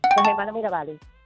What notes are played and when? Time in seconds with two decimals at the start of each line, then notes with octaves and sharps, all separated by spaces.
0.04 F#5
0.11 G5
0.18 C#6
0.25 A5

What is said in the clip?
las hermanas Mirabales.